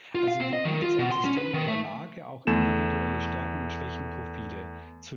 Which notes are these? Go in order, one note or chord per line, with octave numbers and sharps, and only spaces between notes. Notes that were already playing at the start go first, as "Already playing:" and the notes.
F4
F5
C4
D#5
D#3
F4
B2
C6
C#4
B4
D#3
A3
E2 A3 E7